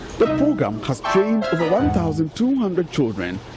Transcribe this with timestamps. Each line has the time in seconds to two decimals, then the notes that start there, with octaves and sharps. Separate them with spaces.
0.22 C2 D#4 E5
1.04 D5 E5 G5 A5 C6 C#6
1.41 C5 E5 F6 G#6
1.59 B3 D4 D#5 A#5 B5
1.78 E2 G#2 F#5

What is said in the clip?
the program has trained over 1,200 children